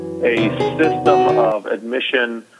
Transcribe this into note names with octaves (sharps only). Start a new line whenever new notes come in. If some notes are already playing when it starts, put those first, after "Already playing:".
Already playing: F#2 E3
E2 C3 D#3 E4
G#4
F#4
F#4
D#3